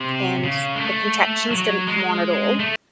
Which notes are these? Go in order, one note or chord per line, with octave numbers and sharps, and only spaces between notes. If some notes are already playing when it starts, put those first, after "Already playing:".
Already playing: C3
C#3
G#3
A3
F#3
G#3
A3